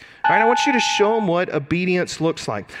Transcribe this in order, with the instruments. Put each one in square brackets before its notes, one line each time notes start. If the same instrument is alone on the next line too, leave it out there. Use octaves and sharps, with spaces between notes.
[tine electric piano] G#5 A5 F#6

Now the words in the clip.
All right, I want you to show them what obedience looks like.